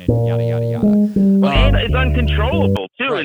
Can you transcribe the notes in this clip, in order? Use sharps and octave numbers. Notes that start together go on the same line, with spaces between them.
A#2
G#3
G3
G1
D2
G2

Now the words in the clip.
and yada yada yada. Well, um, and it's uncontrollable too right.